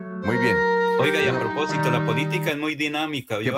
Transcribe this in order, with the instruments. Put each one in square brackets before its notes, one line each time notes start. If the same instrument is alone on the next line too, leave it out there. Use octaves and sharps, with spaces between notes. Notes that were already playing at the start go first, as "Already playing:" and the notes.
Already playing: [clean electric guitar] F#3 A3
[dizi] C5
A#4
G4
D#4
[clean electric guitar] D#3 G3